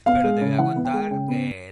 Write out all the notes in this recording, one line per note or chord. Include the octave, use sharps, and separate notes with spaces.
B3 F5
G#3
C#3
E3 F#5
B3
G5
G#3
C#3 G5
B3